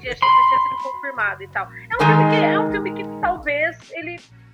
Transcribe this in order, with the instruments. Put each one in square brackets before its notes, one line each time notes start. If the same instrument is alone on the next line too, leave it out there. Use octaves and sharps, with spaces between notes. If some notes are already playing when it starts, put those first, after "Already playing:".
[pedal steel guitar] B5 C6
[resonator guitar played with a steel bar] D#3 G#3 D#4 A#4